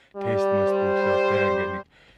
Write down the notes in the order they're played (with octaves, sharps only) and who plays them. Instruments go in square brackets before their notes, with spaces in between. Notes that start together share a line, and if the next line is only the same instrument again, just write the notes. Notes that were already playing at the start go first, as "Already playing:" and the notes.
[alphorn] G3
[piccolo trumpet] C5
[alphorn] G3